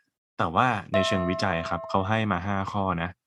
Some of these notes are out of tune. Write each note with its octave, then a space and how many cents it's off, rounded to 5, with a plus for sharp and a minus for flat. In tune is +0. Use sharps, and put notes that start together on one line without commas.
E5 +0 C6 +30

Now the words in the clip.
แต่ว่าในเชิงวิจัยครับเขาให้มาห้าข้อนะ